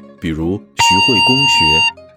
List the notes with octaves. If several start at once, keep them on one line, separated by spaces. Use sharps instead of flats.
A#5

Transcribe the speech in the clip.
比如徐汇公学，